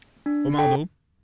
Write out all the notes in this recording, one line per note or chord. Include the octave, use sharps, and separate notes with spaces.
D4
A4 G5